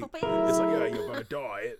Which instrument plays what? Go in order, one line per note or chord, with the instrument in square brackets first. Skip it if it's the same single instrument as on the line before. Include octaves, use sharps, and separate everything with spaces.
[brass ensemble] F#3 A3 E4 [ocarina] G#4 [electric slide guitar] A#4